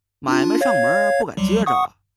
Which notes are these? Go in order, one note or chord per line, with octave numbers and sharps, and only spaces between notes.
D4 F4
C#5 F5 G#6
C#2 F#3 G3
F#5 C#6 D#6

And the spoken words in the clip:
买卖上门不敢接着？